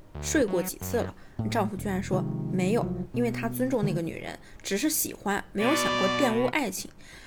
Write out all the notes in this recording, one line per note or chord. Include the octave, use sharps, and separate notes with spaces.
D2
F#3
F#2
A2
E1
C3 D#3 F3 G#3
C2 F3 F#3
B2
D3 D#3 G#3 A3
B2 D5